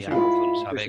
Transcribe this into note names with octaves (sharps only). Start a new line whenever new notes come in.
G#2 E4 F4